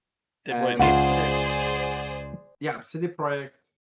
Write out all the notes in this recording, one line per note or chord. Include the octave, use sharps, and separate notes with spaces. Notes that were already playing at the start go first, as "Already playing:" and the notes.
C#2 F4 G#4 C5 D5 F#5